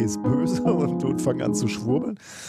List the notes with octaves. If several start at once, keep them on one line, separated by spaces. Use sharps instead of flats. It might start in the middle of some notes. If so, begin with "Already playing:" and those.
Already playing: G#3 D#4
B3
F3
D#4
G#3
B3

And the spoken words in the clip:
ist böse und, und fangen an zu schwurbeln.